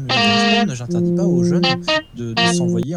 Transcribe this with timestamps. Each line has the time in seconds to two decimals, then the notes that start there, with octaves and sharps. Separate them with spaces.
0.11 C4
0.16 G#3 A#3
0.89 F3
1.64 C4
1.88 D#4
2.37 F3 A#3